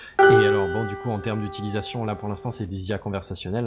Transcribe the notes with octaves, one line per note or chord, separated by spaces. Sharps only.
G4 F#6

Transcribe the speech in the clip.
Et alors bon, du coup, en termes d'utilisation, là pour l'instant, c'est des IA conversationnelles.